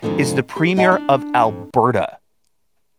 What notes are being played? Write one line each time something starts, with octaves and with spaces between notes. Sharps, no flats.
F2 G#2 B2 D3 D#3 F3
G4
D#4 D#5 F#5 G#5 A5
D4
F2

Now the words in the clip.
is the premier of Alberta.